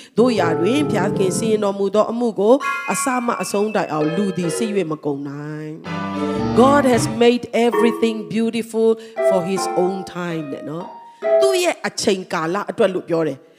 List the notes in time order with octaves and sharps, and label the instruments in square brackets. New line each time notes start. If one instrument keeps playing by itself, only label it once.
[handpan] F3 G#4 A4
B2 G#3 C#4 F#4 A4 F#5
D3 G3 D#4 F4 G#4
F3 A#3 A4
D3 E3 F#3 B4 C5
F3 A3 A#3 C4
[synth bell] C6 C#6 F6 G#6 C7 D#7
C#6 D7
E7
A#4 D5
F#4 A#4 C5
[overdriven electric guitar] G2 [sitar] E3 B4 D5
[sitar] C#4 D4 A4
[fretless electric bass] C#2 A#2 [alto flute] A#3 [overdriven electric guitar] E4 G5
[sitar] G3 G4
[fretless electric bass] A1 E2 G#2 [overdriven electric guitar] C3 [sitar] D#3 D4 D#4 [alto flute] C#5
[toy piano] E4 G#4 A#5 C#6
[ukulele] G4 E5 G5
F4 A4 C5 G5
D#5
A#5
G#4 E5 G5